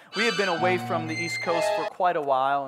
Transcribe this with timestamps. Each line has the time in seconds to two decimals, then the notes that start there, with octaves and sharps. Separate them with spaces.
0.15 D6 E6 F#6 G6
0.53 A#2 F#5
1.10 C7
1.46 G#4 D#5 E5 G#5 A5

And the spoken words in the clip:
we had been away from the East Coast for quite a while.